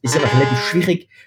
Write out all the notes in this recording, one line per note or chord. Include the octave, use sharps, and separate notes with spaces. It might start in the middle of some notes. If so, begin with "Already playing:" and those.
A#2
D3
G3
G#3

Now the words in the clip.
es ist aber relativ schwierig,